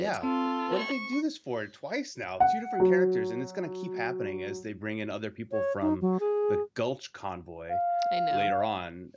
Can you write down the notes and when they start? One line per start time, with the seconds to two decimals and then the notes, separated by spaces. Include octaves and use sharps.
0.23 C4 F4 A4
0.78 C#6
2.40 F#5
2.80 F#3
5.51 C#5
5.81 D#4
6.01 F#3
6.20 G#4
7.71 F5